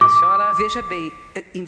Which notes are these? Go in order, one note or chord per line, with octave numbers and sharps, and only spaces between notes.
D6